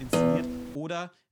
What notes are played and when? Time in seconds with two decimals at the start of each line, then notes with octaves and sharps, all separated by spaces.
0.13 E2